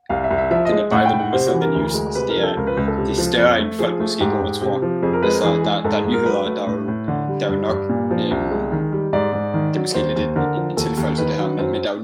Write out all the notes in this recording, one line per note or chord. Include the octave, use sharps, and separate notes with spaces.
C2 F5
E5
C2
E5
F3 E5
D#5
G#3
A2 F#5
G5
A2
F#5
C3 C5
F#4
E3
A#4
D2
G#3
C3 B4
A#4
F3
A4
C#2 A#4
B4
C#2
A4
C3
F3
F2
A3
F3 G#4
A3
G#2 G4
G#2
C3
F3
F2 G#4
A#4
G#3 B4
A#4
E3 G#4
G#3
G#2 A4
G#4
G#2
A#4
F#3 B4
A3
A2
A2
D3
G3
G2
G2
A#2
F3
C2
G#3
D#3
G3
G#2 D5
G#2
D#3
F#3
D#2 C5
D#2
D3 A#4
F3
D#2 A4
D#2
D#3 B4
F#3
F#2 C5